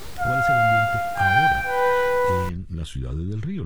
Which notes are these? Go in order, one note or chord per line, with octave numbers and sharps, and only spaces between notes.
F5
G5
B4